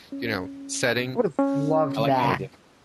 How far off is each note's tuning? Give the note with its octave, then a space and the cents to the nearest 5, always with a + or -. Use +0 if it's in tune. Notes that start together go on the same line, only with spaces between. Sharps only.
C#4 -5
C#4 -5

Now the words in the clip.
you know, setting. would have loved like that. that.